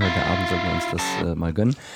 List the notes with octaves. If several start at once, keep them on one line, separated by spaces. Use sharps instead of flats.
E4 F4
F#2 C#3 A5